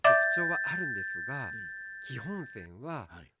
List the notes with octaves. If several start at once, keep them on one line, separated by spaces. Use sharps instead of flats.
D5 E5 D6 G6 A6